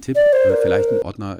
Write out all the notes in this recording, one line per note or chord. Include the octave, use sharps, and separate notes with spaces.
D5
C5
A#4